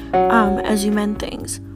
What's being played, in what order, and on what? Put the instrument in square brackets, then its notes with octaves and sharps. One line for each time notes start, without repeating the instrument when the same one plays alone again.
[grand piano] F#3 [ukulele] F#5